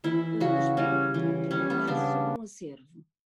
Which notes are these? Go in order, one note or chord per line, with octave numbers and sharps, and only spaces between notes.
E3 E4
C#3 F#4
G3 C#4
E3
G3 C#4
B3
C#3 D4